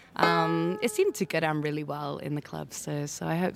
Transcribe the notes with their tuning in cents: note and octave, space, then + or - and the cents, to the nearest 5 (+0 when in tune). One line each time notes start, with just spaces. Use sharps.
G#4 +40